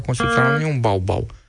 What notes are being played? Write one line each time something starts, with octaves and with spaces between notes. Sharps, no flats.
A#3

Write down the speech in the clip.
Constituțională nu e un bau-bau.